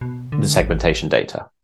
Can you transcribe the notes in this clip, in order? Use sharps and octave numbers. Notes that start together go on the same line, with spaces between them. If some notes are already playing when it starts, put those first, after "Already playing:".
B2
D3
G#1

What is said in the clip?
the segmentation data.